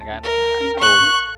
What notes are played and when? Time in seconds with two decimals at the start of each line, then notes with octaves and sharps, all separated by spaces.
0.23 A#4
0.80 C#6 F#6